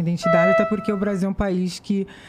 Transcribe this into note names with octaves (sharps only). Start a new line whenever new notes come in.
E5